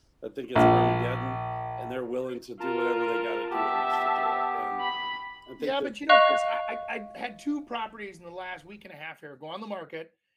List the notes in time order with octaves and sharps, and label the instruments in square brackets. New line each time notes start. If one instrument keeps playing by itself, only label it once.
[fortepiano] A#1
[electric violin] F4 A#4 [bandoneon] A5 A#5
[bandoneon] B3 G4 [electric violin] E5 A5
[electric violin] B5
[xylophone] D#5 F5 C#6 F#6 F7